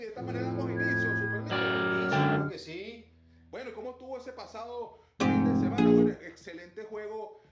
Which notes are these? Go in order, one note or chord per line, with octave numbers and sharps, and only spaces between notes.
F2 A2
G#6
F#2 F#3 D5 F6
G#2 D3 A4 G5
F1 G#2 G4
A#1 G#4